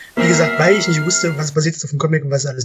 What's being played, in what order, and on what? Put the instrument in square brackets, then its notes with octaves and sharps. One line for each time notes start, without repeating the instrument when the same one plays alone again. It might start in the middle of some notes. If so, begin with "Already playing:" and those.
[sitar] F#2 B3 A#4 [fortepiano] A#3 [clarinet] E5 [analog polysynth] F6 C7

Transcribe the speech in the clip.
wie gesagt, weil ich nicht wusste, was passiert jetzt auf dem Comic und was alles